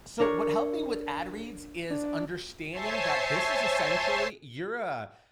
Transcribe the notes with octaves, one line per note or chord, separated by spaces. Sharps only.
D4 A#4 C#5
D4
C5 C#5 E5 G#5 A5 C6